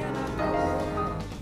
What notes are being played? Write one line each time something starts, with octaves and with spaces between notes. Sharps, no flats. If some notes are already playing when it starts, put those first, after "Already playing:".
Already playing: C2 C3 D#3 G#3
F2 D#3 G#3 D#5
F5
G#3 D#6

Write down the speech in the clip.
and I don't know how to